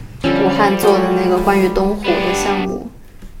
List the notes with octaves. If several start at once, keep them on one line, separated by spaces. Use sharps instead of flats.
D3 F3 G3 C#4 A4
F3 G#3 F#4 A4 C#5 G5
B3 D4 G4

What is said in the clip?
武汉做的那个关于东湖的项目，